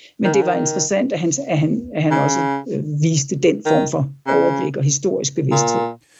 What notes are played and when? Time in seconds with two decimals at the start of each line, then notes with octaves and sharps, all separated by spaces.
0.24 D#3
0.34 C#3
0.42 D#3
2.11 C#3
3.66 D#3
4.27 C#3
5.52 A#2